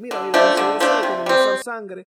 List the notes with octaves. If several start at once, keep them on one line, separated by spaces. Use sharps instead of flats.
D3
F3 A3 D4
D3
F3 A3 D4
C3
G3 C4